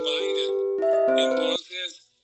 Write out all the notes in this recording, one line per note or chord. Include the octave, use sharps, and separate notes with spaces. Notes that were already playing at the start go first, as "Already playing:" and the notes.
Already playing: D#4 A4 B4
G4
G4
E4 E5
D#5
C4 C5
C5
B4
D#4